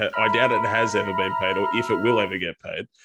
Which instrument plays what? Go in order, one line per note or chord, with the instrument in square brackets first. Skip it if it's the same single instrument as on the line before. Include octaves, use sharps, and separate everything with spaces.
[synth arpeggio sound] E5 A#5 B5 F6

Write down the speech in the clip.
I doubt it has ever been paid or if it will ever get paid.